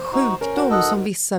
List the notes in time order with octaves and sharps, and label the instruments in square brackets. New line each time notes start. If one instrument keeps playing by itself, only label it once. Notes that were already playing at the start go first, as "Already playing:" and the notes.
Already playing: [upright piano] C5
[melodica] D#4 F#4
[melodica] C#4 [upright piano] A#4
[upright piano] F#4
[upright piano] D#4 [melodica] A4 D#5 F#5
[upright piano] D#4